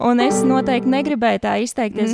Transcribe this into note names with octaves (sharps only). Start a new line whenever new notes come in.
G4
B2 G3 A4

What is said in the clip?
Un es noteikti negribēju tā izteikties.